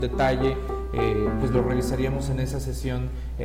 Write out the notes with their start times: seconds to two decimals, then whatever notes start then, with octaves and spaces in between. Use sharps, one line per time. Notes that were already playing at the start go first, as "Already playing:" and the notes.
Already playing: F#4
0.13 G3
0.40 G4
0.69 G4
0.98 G4
1.26 A2
1.55 F#3
1.84 B3
2.12 C#3